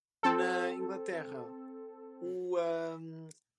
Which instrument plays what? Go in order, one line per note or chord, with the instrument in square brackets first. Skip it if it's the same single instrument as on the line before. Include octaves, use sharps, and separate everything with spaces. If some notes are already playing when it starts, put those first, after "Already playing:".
[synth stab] C4 A4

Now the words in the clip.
Na Inglaterra, o. Um...